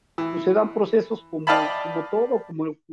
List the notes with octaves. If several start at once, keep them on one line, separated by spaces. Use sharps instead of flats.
E3
D5 D#5 F5 G5 A5 B5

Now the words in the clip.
pues se dan procesos como, como todo, como,